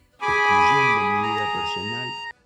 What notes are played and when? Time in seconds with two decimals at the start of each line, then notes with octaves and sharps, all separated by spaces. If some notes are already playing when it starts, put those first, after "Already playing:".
0.22 G#4 G#5 B5 D6
1.23 A#5